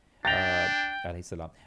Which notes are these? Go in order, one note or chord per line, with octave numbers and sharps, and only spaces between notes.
D4 G5 A6 A#6 F7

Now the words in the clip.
अलैहिस्सलाम